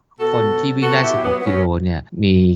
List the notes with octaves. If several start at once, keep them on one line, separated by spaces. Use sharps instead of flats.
B2 F#4 A4
F#3
B3 F#4 A4
E4 G4
F#3
B3
B3
F#3 C#4